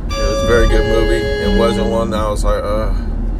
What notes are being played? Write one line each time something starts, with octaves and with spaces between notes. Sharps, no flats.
C#5 D6
G#4
G3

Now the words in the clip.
It was a very good movie. It wasn't one that I was like, uh.